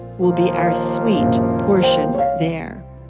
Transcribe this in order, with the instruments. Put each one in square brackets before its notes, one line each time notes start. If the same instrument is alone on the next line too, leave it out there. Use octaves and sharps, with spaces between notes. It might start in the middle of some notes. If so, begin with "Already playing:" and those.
[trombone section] D#2 F3 A#3
[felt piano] A#1 F#2
C5 G5
C#5 F5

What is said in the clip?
will be our sweet portion there.